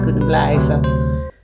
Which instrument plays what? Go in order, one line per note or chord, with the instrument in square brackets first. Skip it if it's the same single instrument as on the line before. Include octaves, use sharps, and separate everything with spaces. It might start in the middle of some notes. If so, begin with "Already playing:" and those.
Already playing: [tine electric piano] B1 B2 G3
B4
D2 C3 F#3
C5